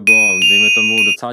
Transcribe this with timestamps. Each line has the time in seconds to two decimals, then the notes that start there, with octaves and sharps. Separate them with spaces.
0.07 D#7
0.42 F7
0.98 D#7